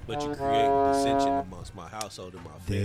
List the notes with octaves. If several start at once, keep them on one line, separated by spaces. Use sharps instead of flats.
D3
C#3